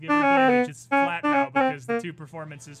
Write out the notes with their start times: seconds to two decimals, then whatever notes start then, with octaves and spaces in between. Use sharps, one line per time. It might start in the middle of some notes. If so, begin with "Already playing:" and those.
0.09 D4
0.22 C#4
0.36 C4
0.49 B3
0.92 C#4
1.24 D4
1.33 C#4
1.56 C#4
1.60 C4
1.89 A#3